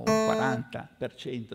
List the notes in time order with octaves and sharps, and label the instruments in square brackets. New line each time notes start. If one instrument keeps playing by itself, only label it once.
[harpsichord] A3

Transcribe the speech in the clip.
un 40%